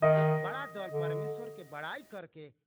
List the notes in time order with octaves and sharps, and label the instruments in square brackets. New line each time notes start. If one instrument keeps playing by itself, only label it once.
[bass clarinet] D#3 [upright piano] D#5
[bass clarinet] D3